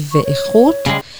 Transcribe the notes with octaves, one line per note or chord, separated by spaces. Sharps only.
C#6
C#5
C#3 G3 G#3